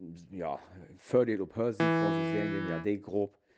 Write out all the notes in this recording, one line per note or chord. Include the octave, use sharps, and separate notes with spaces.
E3